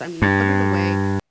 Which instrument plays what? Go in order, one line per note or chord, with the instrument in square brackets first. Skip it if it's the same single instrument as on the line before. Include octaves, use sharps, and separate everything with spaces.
[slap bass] G2